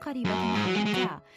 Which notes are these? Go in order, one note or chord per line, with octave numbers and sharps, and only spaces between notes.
F#2
G#2
F#3
G#3
G#3
F#3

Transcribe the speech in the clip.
قريبتنا يونغ جا